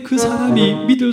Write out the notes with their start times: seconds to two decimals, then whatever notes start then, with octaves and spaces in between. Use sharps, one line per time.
0.16 A#3 C#4
0.48 B2 D#4
0.59 D#3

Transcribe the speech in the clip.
그 사람이 믿을